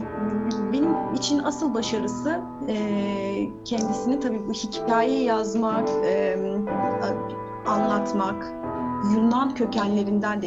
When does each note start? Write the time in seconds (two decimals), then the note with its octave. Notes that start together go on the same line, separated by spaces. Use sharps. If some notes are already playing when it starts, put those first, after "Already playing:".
Already playing: E2 B2 A3 D4 A4
0.82 B2 G3 D4 G4
1.79 E2 B2 B3
2.78 A2 E3 B3
3.74 D3 G3 D4 G4 B4
4.73 E3 A3 E4 G4
5.70 D3 G3 D4 A4
6.67 A2 G3 D4 G4 B4
7.65 E3 B3 E4 G4 B4
8.63 E2 B2 B3
9.61 A2 E3 G3 D4 G4